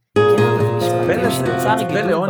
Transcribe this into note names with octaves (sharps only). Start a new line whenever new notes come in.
A#2 G#4
A#2 G#4
A#2 G#4
F3
F2
C3
F3 F#4
F3
F3